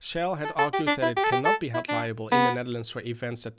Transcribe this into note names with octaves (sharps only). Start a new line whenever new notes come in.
A4
A4
G4
D4
E4
G4
A4
G4
A4
E4
D4
B3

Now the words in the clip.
Shell had argued that it cannot be held liable in the Netherlands for events that